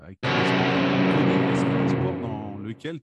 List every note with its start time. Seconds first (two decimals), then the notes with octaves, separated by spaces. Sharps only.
0.24 C2 F#2